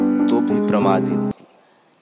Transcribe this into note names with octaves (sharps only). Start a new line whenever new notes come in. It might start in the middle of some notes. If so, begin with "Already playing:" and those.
Already playing: G3 B3 D4
D4
G#3
C3
G#3